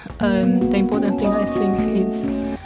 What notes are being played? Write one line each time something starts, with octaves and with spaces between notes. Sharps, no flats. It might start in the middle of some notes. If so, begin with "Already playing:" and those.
A#3
B3
F#4
C#4
D#5
F#4
A3
C#4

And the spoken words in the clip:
um, the important thing I think is